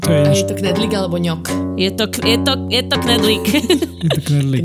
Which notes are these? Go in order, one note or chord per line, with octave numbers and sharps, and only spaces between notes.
G2
E2
F2
F#2
F#2
F2
F#2
F2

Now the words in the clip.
To je a je to knedlík alebo ňok? Je to, je to, je to knedlík. je to knedlík.